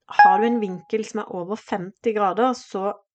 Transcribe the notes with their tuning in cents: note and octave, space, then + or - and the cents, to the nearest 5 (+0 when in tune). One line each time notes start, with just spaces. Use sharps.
G#5 -5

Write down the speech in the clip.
har du en vinkel som er over 50 grader, så